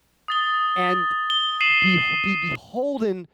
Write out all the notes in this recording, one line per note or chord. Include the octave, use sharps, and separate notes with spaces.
D#6 A6 G7
G7
C7 D#7 E7 F#7